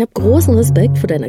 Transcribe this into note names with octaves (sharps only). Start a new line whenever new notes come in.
F#2 C4
C#3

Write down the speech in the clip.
habe großen Respekt vor deiner